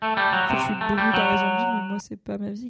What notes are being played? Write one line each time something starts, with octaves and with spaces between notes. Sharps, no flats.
A3
G3
F#3
C3
A3
G3
F#3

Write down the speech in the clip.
en fait, je suis devenue ta raison de vivre, mais moi c'est pas ma vie,